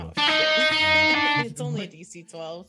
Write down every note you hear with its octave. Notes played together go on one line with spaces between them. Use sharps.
D4
D#4
D#4
D4